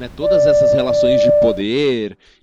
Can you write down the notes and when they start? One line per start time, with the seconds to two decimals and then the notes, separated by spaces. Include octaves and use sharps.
0.22 D5
0.88 D5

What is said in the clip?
né, todas essas relações de poder